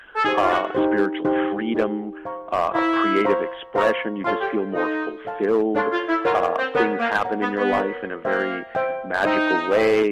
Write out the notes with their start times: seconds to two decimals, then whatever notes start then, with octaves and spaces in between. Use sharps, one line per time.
0.16 A4
0.24 D#4 G4 G#4 C5
0.42 F4
0.50 F#4
0.75 D#4 G4 C5
1.25 D#4 G4 C5
1.75 D#4 G4 C5
2.25 C5 F5 A#5 C#6
2.74 E4 C5 F5 A#5 C#6
3.25 C5 F5 A#5 C#6
3.75 C5 F5 A#5 C#6
4.24 F4 A4 C#5 F5 A5 C6
4.41 G4
4.74 D#4 A4 C#5 F5 A5 C6
5.25 A4 C#5 F5 A5 C6
5.75 D4 A4 C#5 F5 A5 C6
5.92 F4
6.09 E4
6.25 F4 A#4 C#5 F#5 A#5
6.59 C4
6.75 B3 A#4 C#5 F#5 A#5
6.99 A#3
7.24 A#4 C#5 F#5 A#5
7.42 B3
7.57 B3
7.75 A#4 C#5 F#5 A#5
8.25 A#3 C5 E5 G5
8.75 C5 E5 G5
9.25 D#4 C5 E5 G5
9.75 C5 E5 G5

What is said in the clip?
uh, spiritual freedom, uh, creative expression. You just feel more fulfilled. Uh, things happen in your life in a very magical way.